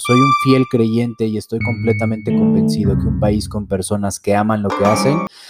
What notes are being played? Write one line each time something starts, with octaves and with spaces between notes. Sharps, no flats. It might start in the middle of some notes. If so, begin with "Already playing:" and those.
D6
G#2 C#7
D#3 A3
C#2 F#2 C3
D4 C5
E3 F3 G3 C#4 D#4 C#6 D6 D7